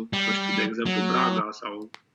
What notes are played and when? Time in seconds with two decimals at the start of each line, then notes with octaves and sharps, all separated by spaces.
0.13 G3
0.86 F#3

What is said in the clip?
nu știu, de exemplu Braga sau